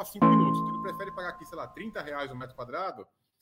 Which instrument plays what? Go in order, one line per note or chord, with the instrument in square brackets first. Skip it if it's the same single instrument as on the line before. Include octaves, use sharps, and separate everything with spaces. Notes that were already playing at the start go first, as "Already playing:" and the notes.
[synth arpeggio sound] E3 A3 C#4 [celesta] C6